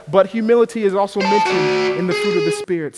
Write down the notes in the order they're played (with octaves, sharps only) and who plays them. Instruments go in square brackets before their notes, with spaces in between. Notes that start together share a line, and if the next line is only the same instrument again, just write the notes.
[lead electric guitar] C5 A5
F#4 D5
G#4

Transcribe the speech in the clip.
But humility is also mentioned in the fruit of the Spirit.